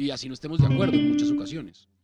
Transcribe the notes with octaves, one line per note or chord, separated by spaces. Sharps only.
C3
C4
C4
D4